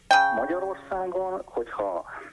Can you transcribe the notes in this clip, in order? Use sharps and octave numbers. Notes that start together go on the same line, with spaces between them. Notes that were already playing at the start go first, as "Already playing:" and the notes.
C#3 G5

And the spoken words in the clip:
Magyarországon, hogyha